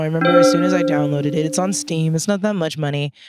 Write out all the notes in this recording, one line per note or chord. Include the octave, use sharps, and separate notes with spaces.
D4 C5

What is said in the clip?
I remember as soon as I downloaded it, it's on Steam. It's not that much money.